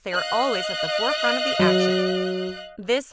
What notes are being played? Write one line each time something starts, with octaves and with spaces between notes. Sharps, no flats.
D#5 F5 F#6
F#3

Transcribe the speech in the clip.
they are always at the forefront of the action. This